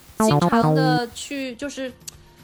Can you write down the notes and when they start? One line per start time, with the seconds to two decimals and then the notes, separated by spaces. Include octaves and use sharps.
0.20 A3
0.31 D3
0.42 F3
0.52 A#3
0.63 D#3